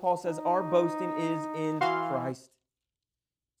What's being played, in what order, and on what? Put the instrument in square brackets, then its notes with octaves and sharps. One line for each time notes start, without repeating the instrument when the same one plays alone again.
[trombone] D#4
[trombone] E3 [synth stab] F#4 F5 C6